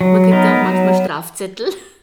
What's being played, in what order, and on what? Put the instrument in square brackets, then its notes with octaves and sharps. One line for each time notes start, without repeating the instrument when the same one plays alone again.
[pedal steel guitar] F#3
B3 D#4 A#4
F#3